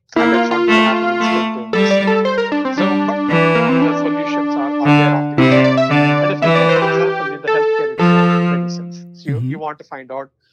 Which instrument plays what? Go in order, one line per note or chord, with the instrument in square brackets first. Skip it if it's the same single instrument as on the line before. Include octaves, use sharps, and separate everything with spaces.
[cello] A#3 [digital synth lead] E4
[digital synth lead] F4
F4
[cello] A3
A3
[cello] G3 [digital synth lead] A4
[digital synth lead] D5
A4
C5
A#4
D4
C4
[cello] G3 [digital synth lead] D4
[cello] E3
[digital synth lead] A#3
C4
D4
[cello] D3
[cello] C3 [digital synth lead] E4
[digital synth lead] D5
D5
E5
[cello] D3 [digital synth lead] D5
[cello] E3 [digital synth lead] E5
[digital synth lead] D5
C5
G4
A4
[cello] F3 [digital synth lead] A4